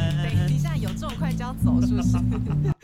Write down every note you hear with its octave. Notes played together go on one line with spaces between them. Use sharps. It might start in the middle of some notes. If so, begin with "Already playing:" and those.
Already playing: G#1 G2 D3 F#3
G#1 G2 D3 F#3
A1 A2 E3
A1 A2 E3
A#1 A2 F#3 B3
A#1 A2 F#3 B3
F#1 F#2 D3